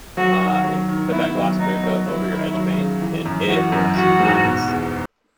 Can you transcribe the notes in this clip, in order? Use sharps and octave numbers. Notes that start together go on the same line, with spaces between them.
F#3 F#4
D#3
F#3
D#3
B3 E4
F#3
B3 D#4
F#3
F#3 E4
D#3
F#3
C#3
E3
F#2
E3 F#4
F#2
E3 F#4
G#2
B2
E2